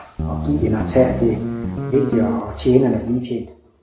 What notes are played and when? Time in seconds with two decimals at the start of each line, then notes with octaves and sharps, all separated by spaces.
0.19 D#2
0.80 F2
0.94 F2
1.10 C2
1.40 A#2
1.64 F#2
1.77 C#3
1.94 B2
2.12 A#3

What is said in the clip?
at give end at tage, det er vigtigt at tjene end at blive tjent.